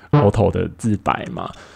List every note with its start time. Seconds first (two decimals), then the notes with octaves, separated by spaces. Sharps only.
0.13 D3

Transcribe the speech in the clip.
Otto 的自白嘛，